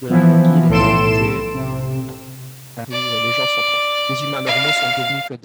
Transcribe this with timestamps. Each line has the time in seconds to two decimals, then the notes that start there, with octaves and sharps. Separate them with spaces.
0.10 E3 F3 B3 E4
0.69 B1 A2 A4 C6 D7 E7
1.54 C3
2.92 D5
4.46 F5